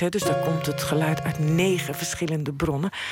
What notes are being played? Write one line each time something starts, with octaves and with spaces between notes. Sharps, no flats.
C#3 E3 F4 C#5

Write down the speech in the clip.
Hè, dus daar komt het geluid uit negen verschillende bronnen.